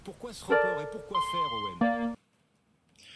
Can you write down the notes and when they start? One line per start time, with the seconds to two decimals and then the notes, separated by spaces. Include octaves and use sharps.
0.50 A4 A#4 D5
1.15 C6
1.81 A#3 D5